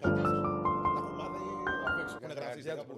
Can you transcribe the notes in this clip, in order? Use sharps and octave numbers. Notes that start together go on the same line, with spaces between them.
G1 G2 F3 A3 D4 F6
E6
D6
C6
C6
G6
F6